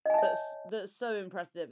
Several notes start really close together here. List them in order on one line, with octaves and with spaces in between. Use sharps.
D#5 G#5 A5 E5 C#5